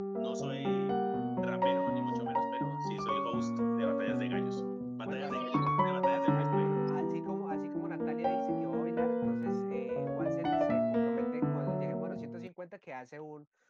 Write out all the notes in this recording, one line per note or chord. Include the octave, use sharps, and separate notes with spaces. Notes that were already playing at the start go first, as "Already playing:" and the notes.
Already playing: G3
A#3 E5
C#3
G3
A#3 F#5
B2
F#3
C#4 A#5
B2
A#3
G5
C#4 A#5
D3
G3
D6
C#4 C#6
A#2
A#3
C#4
B2
G3
B3
B2
G3
B3 D6
D3 C#6
C#6
F#3 B5
C#4 A#5
D3
G3
B3
E3
G3
D4
E3
A#3
C#4 G5
E3
A#3
A#3 B4
A#2
G3
A#3 B4
B4
C#3
C#5
E3
D5
D4 F#5
E5
D5
A#2 E5
A#3
B3
D3
F#3
A#3
A#2